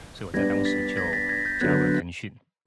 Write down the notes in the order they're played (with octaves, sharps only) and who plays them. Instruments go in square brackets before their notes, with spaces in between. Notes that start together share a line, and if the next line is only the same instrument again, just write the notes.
[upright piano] G3 B3 D4 [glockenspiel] G#6 A#6
[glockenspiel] A6 B6
G#6 A#6
A6 B6
G#6 A#6
G6 A6
[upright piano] D3 F#3 B3 [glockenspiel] F#6 G#6